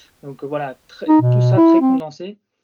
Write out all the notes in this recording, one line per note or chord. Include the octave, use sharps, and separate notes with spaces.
D#4
B2
E4
C4